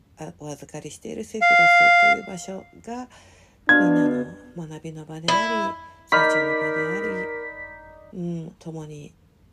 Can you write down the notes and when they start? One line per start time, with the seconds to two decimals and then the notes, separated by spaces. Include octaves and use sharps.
1.41 F5
3.69 B2 D4 F4 G#6
5.28 E4
6.12 D#4 A#4 D5 B5 F6 B6